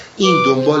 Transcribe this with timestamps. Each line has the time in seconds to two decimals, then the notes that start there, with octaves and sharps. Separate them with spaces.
0.24 B4 D6
0.55 C5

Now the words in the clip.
این دنبال